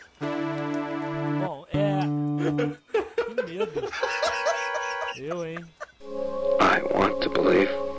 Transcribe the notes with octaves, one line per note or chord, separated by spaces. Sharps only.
D3 D4 E4
D3
A#4 B4 C#5 G5 B5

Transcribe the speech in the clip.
Bom, é. Que medo. Eu, hein? I want to believe.